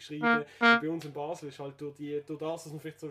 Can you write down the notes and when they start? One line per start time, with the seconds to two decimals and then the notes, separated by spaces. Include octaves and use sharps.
0.23 A#3
0.62 A#3